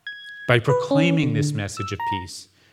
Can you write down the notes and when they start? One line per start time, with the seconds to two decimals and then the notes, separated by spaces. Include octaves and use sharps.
0.07 G#6
0.69 B4
0.91 C#4
1.23 D3
1.77 E6
2.00 A#5